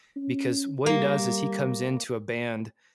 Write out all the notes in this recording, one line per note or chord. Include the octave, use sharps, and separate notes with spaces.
C#4
G3 A#3